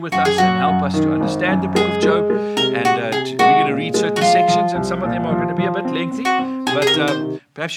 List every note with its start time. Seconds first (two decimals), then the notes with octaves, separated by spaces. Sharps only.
0.12 F#2 F#4
0.25 G#4
0.38 F#3 F#4
0.67 F#2
0.94 D#3
1.21 G#1
1.48 F#2
1.75 G#3 G#4
2.03 G#3
2.30 G#3
2.57 C3 A#4
2.85 C3 F#4
3.12 C3 G#4
3.39 G#3 F#4
3.67 A#2
3.94 G#3
4.16 F#4
4.21 F3 F4
4.48 F3
4.75 C2
5.03 A#2
5.31 F3
5.58 F3
5.85 C4
6.11 C4
6.25 F#4
6.39 C4
6.67 C3 G#4
6.82 G#4
6.87 A#4
6.94 D#3
7.08 C5
7.21 C3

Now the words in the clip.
with us and help us to understand the book of Job. And uh, we're going to read certain sections, and some of them are going to be a bit lengthy. But uh, perhaps